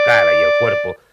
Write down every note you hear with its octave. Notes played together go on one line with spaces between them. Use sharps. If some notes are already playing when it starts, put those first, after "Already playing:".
Already playing: D5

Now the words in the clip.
cara y el cuerpo